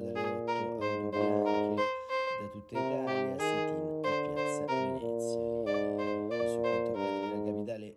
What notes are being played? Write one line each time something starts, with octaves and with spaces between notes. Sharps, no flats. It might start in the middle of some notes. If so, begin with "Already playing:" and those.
Already playing: A#2
G#4
A#4
G#2 C5
G#2 C5
A#4
C5
C5
C3 A#4
G4
D#3 G#4
D3 C5
C5
C3 A#4
A#2
G#2 D5
C5
A#2 D5
C5
G2 A#4
G#2